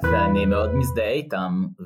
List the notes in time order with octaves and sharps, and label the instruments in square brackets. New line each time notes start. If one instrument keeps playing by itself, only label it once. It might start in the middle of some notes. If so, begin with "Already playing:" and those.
[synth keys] E2 B4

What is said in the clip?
ואני מאוד מזדהה איתם